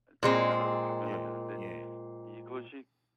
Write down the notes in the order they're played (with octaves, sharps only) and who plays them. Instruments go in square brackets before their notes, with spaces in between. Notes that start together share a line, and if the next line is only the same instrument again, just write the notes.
[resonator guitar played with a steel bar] A#2 G#3 C4